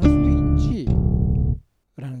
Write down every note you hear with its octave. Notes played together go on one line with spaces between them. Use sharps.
D1 C#2 D3 D4
D1 B1